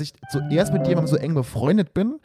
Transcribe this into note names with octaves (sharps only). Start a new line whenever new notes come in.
G5
D3 F#5
G3 F#5
D3 E5
C4 C5